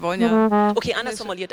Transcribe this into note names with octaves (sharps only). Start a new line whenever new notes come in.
A#3
A3
G#3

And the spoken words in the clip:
wollen ja. Okay, anders formuliert.